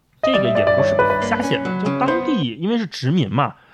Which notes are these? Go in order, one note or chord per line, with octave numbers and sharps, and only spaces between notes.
D#5
G3 D5
E5
G2 D5
D5
D#3 C#5
G2 B4
B4
A#3
C#4
F#3
C#3
B3 C5